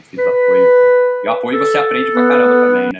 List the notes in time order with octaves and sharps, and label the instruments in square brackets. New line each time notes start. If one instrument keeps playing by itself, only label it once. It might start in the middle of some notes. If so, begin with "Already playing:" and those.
[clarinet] B4
A4
[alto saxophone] B3